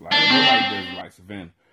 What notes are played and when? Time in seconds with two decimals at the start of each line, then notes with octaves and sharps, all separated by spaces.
0.12 D4
0.32 C4